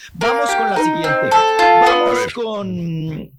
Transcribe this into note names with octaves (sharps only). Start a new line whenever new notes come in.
A#3
G4
D#4
C4
A4
F4
B3